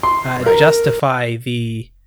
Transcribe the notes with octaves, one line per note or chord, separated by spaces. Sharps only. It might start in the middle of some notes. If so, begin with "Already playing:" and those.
C6
A#4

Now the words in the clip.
uh, Right. justify the